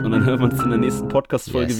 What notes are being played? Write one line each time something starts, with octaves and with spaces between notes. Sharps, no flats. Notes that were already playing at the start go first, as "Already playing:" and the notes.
Already playing: C3 E3 F#6
C3 F6
C#2
E6
G#3